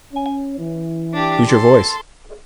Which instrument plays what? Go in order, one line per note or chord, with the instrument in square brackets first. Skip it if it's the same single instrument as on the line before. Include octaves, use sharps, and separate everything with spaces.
[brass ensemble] C#4
E3
[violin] D4 G4
A4 C6